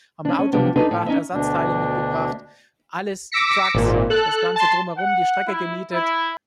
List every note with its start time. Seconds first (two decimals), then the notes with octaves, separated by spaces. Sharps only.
0.25 C#4 D4
0.39 C#4
0.53 C3 F3 G3 B3 D4
0.76 D4 D#4 G#4 A4 B4
0.91 A2
1.06 C#4 D#4 D#5 E5
1.34 D2 B2 D4
3.32 D6 E6 A#6 B6 C#7
3.75 G#1 A#2
4.10 A4 F#6
4.56 A5 C6
4.97 F#5
5.46 E4
5.92 E4